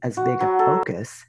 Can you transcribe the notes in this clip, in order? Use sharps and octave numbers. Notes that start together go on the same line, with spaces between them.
F#4
F#3
A4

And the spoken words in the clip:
as big a focus